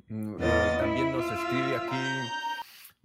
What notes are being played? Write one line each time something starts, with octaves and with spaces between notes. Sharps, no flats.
E2 F4 D#5 A6
E4
F4 E5
A#5 G6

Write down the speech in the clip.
Mm, eh, también nos escribe aquí